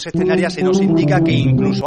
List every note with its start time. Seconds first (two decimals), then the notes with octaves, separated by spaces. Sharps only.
0.14 E3
0.18 F#3
0.61 F#3
0.75 G3
0.88 E3
1.02 D3
1.16 E3
1.30 B2
1.44 C3
1.58 G3